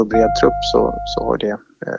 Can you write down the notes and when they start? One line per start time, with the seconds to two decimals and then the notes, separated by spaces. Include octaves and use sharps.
0.13 G#1 F5